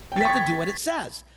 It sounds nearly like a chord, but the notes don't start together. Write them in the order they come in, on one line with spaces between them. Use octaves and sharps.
G5 A6 B6 C#6 G#6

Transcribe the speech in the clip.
You have to do what it says.